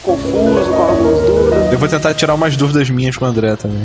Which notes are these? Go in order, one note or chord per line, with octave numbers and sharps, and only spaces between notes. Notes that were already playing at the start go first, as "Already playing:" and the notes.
C#2 C#5
C#2 B4
A#4
C#2 B4
F#2 C#5
F#2 D#5
D#2 C#5
D#2 A#4
D#2 A#4
D#2 B4
F#3 D#5